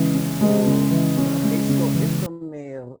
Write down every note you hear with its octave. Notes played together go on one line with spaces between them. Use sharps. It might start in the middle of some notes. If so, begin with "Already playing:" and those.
Already playing: C#3 E3 G#3 C#4
C#4
G#3
C#3
E3
C#4
G#3
C#3
E3